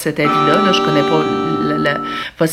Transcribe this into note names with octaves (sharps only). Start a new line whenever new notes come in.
A#2 D3 G4 E6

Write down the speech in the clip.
cet avis-là. Là, je connais pas votre